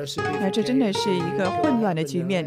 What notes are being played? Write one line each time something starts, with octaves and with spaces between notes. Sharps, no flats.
G#4
F#4
G#4
A#4
G#4
F4
D#4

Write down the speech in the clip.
那这真的是一个混乱的局面。